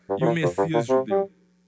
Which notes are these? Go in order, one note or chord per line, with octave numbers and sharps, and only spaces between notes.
G2
C3
A#2
F2
G2
A#2
C3
G3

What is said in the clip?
e o Messias judeu.